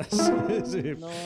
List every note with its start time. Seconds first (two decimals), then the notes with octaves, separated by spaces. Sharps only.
0.12 G#3
0.19 E4
0.26 F4
0.32 B3